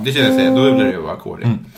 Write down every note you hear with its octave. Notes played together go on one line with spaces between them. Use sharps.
C4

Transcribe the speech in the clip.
Det känner jag säga. Då blir det ju ackord.